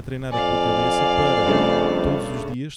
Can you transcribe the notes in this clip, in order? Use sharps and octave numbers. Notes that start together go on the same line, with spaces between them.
F2 D5 F5 G#5
G2 C#3 A3